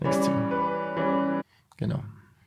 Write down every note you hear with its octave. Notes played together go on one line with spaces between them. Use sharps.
E3 G3 C#4 C#5
B4
E3 G3 C#4